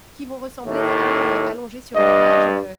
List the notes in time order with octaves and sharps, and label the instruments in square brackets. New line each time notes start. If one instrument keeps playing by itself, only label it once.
[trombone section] D#2 A2
[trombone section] G2 [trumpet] D#5